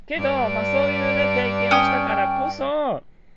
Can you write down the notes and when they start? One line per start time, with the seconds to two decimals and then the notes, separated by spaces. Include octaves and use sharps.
0.16 G2 D4 D5
1.71 C#4 G5 D#6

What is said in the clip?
けど、まあそういうね、経験をしたからこそ、